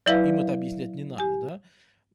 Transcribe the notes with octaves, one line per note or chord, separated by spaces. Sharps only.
F#3 E4 B4 D5 E5 F5
G4 G#5